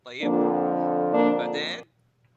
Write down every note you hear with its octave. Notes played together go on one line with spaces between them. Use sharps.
F2 D3 F3 A#3 D4
A#3 D4